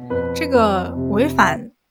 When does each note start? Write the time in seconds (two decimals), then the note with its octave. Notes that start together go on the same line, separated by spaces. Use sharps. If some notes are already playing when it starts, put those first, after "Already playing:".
Already playing: B2
0.10 F2 B4
0.53 F2
0.95 C3
1.38 E4